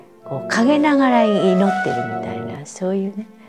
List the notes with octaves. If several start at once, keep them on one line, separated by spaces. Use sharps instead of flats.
A#2 F#3 E5
C#5
C#5
D#5
E5
F#5
A#2 F#3 E5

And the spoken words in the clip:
こう陰ながら祈ってるみたいなそういうね